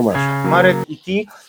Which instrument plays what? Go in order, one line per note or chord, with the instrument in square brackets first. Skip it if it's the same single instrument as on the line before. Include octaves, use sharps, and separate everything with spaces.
[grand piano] C#3 G#6
F#3 A#3